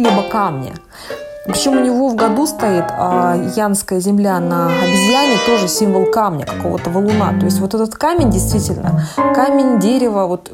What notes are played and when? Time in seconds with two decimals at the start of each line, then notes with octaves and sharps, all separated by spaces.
0.05 F3 G4
1.10 C#5 D5
1.49 D4 G#4 F#5
1.72 C#4 F4 G4
2.18 G#3 C#4 D4 A4 F#6
2.59 B2 G#4
2.77 E5 G#5
3.11 B3 D#4 F#4 G4
4.29 B3 C4
4.69 B4
5.22 G3 A#3 D#4
5.73 G2 A4
6.47 F#2 D#5
6.77 C3
7.08 G2 F3 G3
8.19 A1 A2
8.51 E2 G2 D3
8.84 D#3 F3
9.17 C#4 D4 C6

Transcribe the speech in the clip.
либо камня. Причем у него в году стоит а, янская земля на обезьяне, тоже символ камня, какого-то валуна. То есть вот этот камень действительно, камень, дерево, вот